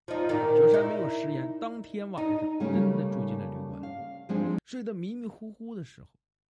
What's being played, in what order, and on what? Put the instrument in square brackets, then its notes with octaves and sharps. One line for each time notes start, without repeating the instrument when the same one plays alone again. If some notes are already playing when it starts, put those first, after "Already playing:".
[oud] F3 D#4
A#2 D#3
D#4 E4
D#4
[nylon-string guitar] C#3 G3 A3 A#3 C#4 D#4
F5
F3 G#3 C4 D4 D#4 G#4